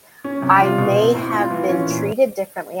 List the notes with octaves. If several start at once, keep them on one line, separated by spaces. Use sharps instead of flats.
C#4
C3
F4
B2
C4
A2
F4
E3
C#4
A#2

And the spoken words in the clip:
Mm-hmm. I may have been treated differently.